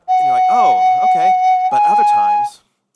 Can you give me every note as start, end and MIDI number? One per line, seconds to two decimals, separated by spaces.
0.08 1.69 78
1.71 2.45 80